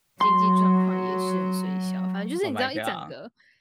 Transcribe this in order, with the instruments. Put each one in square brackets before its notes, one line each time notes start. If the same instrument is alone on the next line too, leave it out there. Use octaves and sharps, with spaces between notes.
[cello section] F#3 [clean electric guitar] C6